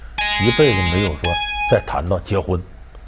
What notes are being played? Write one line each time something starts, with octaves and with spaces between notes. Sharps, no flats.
D#5 G#5
G#5